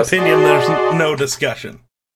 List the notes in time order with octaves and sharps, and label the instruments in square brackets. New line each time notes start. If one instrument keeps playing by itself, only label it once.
[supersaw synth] F#4 G#4 D5 D#5 A5 C6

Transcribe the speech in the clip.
opinion, there's no discussion.